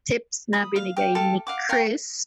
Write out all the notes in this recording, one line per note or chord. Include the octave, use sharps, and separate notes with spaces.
B5 D#6
F5
G4 F5
G4 A4 F5
F5 F#5 D6
C#5 F5 G5 A#5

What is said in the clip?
tips na binigay ni Chris